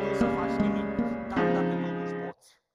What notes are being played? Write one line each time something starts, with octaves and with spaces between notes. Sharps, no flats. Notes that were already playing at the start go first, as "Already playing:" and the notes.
Already playing: C#2 C#3 G3 C#4
A#3
G#3
A#3
C#3 F3 G#3 C4 D#4